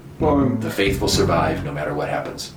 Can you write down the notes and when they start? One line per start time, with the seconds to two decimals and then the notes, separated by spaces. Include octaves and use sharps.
0.20 C2 F2
0.42 A2
0.86 F1 C2
1.12 G1 F#2 A#2 C#3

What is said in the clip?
Well, and, the faith will survive no matter what happens.